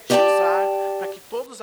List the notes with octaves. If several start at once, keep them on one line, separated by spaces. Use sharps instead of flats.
G4 D5 D#5 F5 G5 A5